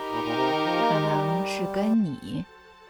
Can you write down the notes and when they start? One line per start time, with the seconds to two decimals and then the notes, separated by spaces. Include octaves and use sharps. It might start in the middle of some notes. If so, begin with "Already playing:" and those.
Already playing: D#4 G4 A#4
0.11 A#2
0.24 A#2
0.35 C3
0.49 D#3
0.65 F3
0.79 A#3
0.90 G#3
1.02 G#3
1.12 G3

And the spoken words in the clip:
可能是跟你，